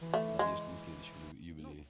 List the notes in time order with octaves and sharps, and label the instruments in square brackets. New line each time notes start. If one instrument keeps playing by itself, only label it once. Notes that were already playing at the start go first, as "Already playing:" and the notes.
Already playing: [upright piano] E3
[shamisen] A3
G#3